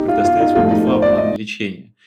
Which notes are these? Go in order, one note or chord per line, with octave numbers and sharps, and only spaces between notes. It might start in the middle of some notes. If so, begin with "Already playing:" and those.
Already playing: D#4 G4
F4
F4
D#4
A2 F3 A3 F4
D#4
C5
D5
D#5